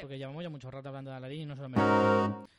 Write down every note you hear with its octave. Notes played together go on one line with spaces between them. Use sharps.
G#2 C#4 D#4 F#4 A#4 C5 C#5